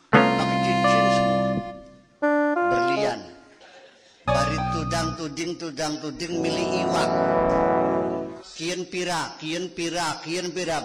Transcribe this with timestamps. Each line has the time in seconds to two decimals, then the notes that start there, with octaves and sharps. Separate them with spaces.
0.13 C2 A3 B3 C#4 F4 F5 A#5
0.84 D5
2.23 D4
2.56 F4
2.96 G#3
4.28 B1 C#5 D5 G#5 D#6
4.58 G5
6.31 A1 F#2 B2 E3